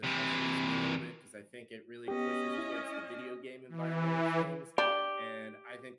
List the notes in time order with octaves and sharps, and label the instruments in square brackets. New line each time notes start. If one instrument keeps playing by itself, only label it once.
[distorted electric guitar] C3 E3
[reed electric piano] B3 G4 [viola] C#4 D#5
[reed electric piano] E4
[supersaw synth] E3
[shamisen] D4 [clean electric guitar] G4